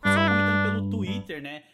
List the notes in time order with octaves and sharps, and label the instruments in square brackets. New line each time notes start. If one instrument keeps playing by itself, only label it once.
[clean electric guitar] G2 [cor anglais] D4
[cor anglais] E4
D4
[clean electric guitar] G2